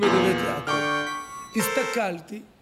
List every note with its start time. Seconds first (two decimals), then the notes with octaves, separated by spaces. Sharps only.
0.03 E2 A#2
0.67 D3 G5 C#6 D6 F6 G6
1.07 B6
1.59 A4 A#4 C5